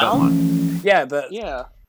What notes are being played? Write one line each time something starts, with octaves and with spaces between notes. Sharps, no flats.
E3 F3 A3 C#4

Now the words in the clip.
Belmont. Yeah, the yeah.